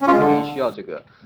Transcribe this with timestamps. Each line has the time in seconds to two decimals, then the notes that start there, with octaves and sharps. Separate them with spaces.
0.01 C#4
0.07 F4
0.13 G#3
0.19 D3